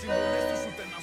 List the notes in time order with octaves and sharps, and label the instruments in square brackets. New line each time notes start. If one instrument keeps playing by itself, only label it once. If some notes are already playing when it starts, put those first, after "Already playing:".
[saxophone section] B3 D#4 B4 C#5